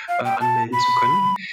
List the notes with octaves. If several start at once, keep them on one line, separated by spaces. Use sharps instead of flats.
F5
G5
A5
B5